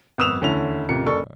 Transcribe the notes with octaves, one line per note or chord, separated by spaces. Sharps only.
G#1 B3 D#6 E6 E7 F7
D2 D3 C#4 E4 F7
A1 C3 F4 A#4 C#7
F#1 D4 A4 D5 C#6